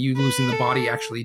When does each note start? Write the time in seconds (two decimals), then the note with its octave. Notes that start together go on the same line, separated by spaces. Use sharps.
0.16 B4
0.52 A4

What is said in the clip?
you losing the body actually